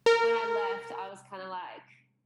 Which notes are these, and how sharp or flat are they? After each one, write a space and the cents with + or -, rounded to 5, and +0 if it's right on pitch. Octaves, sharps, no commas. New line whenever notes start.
A#4 -15